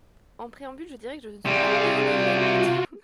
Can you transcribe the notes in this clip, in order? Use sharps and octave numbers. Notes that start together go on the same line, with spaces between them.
C3 G3 G#4 F5
F4 F#4